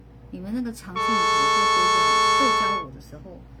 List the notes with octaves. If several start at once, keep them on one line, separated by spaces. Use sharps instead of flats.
G#3 A4 C#6